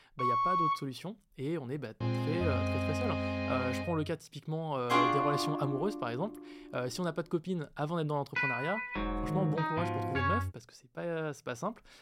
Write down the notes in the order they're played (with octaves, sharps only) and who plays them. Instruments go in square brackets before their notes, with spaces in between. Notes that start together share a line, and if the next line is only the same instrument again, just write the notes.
[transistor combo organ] C#6
[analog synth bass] A#2 [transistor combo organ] G#3 C4
[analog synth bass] F#2 [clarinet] D#5
[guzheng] D4 F4 F#4 G#4 G5 C6
[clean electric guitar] B4
[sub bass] E1 [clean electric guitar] G#2 F#3
[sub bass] D#3
[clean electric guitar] D#4
[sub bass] G#2 [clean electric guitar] B2 F3
[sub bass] F#2 [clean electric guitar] C#4 C#5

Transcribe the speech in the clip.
bah, il n'y a pas d'autre solution et on est bah, très, très, très seul. Hein. je prends le cas typiquement des relations amoureuses, par exemple. si on n'a pas de avant d'être dans l'entrepreneuriat, Franchement, bon courage pour trouver une meuf parce que c'est pas, pas simple.